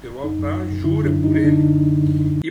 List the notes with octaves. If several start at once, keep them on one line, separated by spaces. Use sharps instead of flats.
F#2 D#4
F#2
F#2
F#2
D3 E4
F#2 D4
F#2
D#4
F#2
D#4
D3 D4
D3
F#2
D3
F#2